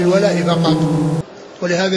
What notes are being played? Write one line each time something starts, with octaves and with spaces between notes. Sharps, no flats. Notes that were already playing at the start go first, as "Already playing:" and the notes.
Already playing: F3
E3
D#3
D3
D3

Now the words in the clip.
الولاء فقط. ولهذا